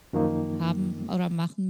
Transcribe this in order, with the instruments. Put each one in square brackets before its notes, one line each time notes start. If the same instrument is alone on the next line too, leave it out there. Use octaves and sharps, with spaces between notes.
[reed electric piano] F#2 D#3 F3 A#3 D#4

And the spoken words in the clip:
haben oder machen